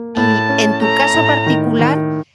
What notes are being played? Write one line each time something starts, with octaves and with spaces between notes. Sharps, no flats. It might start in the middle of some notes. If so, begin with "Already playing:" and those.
Already playing: A#3
A2 A5
C#4
A3 A#5
A2
D#3
D#3